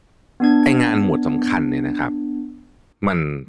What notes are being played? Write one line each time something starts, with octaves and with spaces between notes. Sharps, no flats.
B3 D4 G#6